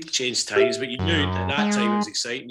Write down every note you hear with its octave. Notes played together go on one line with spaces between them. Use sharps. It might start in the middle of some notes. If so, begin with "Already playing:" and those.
G4 E5
F#2
G#3